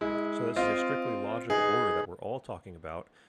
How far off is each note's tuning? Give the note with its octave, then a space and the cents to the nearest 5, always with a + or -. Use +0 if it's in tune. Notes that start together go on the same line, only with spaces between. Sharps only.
G#3 +0 E4 -25
C4 -10 F4 -5 D#5 +0
D#4 +0 G#4 +0 B4 +10